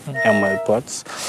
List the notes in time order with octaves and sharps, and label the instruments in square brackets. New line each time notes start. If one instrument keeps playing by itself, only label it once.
[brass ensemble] A#4 E5 [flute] A#6